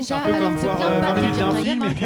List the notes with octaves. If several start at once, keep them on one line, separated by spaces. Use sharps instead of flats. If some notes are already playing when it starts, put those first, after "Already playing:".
D#4
D#3
F#3
G#2
D#3